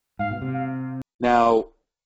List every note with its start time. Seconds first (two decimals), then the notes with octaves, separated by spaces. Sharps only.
0.19 G#2 F5
0.31 B2
0.42 C3
0.54 F5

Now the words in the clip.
Now,